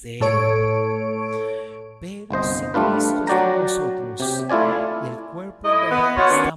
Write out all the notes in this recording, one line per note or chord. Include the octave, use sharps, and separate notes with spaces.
A2 A4 C#5 D7
G1 C2 C5 D#5
G3 A3 D4 F4 B4
F#3 F#4 D5 G5 A#5
C3 G4
A3 E4 F4 D5 G#5
A2 E4 D#5
B3
F4 F#4 C#5
D#2 D#3 A#3 C#4 D4